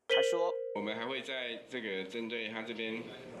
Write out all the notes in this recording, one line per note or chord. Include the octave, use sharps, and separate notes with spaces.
A#4 C5 B6 D#7 F#7 G7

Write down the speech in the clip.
他说：“我们还会在这个针对他这边